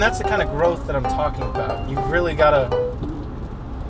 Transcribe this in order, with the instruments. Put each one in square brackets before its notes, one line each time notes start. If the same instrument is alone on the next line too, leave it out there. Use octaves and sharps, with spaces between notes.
[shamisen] F#4
G4
D#5
C#4
C4
C5
G4
F5
G4
F3
G#3
B4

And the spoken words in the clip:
that's the kind of growth that I'm talking about. You've really got to